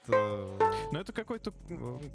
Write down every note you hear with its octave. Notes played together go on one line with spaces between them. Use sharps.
C5
A4